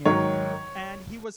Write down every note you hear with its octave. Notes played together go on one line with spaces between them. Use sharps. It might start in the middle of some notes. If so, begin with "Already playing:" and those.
G#2 D#3 F#3 C#5